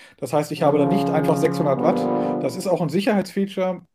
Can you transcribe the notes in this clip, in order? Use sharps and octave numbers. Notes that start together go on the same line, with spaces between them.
C#3 F3
A#2 D3 F3 G3 B3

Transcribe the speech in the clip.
Das heißt, ich habe da nicht einfach 600 Watt. Das ist auch ein Sicherheitsfeature.